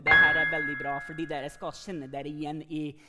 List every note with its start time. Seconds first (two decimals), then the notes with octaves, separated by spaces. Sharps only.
0.07 G#6 C7